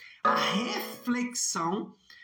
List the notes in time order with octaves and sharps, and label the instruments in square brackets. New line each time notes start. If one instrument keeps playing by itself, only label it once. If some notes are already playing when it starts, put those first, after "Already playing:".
[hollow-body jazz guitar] A3 B3 [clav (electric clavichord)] F#4 C#5 D5 [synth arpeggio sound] D#6